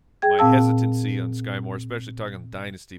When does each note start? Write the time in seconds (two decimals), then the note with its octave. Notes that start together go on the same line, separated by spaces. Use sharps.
0.22 G#4 G5 G#6
0.39 A#2 C4 F5 A5 E6